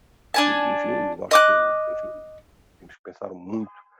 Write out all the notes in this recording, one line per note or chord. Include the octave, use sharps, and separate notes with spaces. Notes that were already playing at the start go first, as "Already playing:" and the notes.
D4 G#5 A5
D#5 D6 F#6